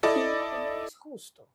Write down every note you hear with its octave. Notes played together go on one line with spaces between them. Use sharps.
E4 A4 D5 D#5